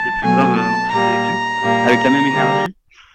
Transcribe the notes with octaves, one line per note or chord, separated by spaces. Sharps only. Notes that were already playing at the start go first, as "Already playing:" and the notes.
Already playing: A5
B2 F#3 A3 G#5
A5
A#2 G3 A#3 A#5
A#2 G3 A#3
D3 G3 A#3